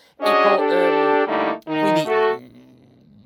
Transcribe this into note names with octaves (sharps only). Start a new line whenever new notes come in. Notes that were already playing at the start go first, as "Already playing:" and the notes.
C#4 D4 F#4 G#4 C#5 D#5
D4 G4 A4
D3 G3 A3 A#3 D#4 E4
D#3 D#4
A3 F#4 A4